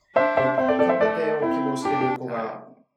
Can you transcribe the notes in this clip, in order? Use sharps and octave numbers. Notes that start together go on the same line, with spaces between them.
D4 C5 E5
C5 E5
C4 C5 E5
A4 D5
A4 D5
C5 E5
A3 A4 D5
C4 E4
D4 G4
G4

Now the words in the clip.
で、飛び立てを希望してる子はが、